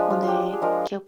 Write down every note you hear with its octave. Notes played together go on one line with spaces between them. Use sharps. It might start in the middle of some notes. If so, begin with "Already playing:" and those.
Already playing: F3 G#3 D4
F4
F4
G4
G#4
F3 G#3 D4 F4 A#4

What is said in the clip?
오늘 기억